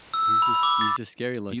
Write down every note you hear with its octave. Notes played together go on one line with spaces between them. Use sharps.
E6
B5
D6
A6